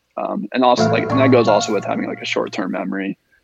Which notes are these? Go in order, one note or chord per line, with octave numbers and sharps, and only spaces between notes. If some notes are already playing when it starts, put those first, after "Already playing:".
A2 E3 F5
A#2 D4 G#5 C#6
F5